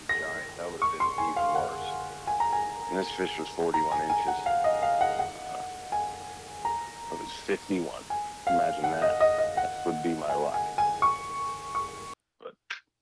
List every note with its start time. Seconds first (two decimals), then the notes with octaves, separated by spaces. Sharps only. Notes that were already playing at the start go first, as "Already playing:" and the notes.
0.09 A#6
0.82 C#6
1.00 C6
1.18 G#5
1.36 F5
1.55 F#5
2.27 G#5
2.40 A#5
2.53 G#5
3.74 A#5
3.92 G#5
4.10 G#5
4.28 F#5
4.46 F5
4.64 D#5
4.82 F5
5.01 F#5
5.19 F#5
5.92 G#5
6.65 A#5
8.10 G#5
8.47 F5
8.84 F#5
9.02 D#5
9.20 D#5
9.38 D#5
9.57 F#5
10.29 G#5
10.54 G#5
10.78 G#5
11.02 C#6
11.75 C#6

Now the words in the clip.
a giant? That would have been even worse. And this fish was 41 inches. Uh, you know, it was 51. Imagine that. That would be my luck. But